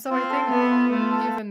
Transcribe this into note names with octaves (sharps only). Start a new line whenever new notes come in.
C4 F4
A4
B3 E5
F4
A3 F4
A4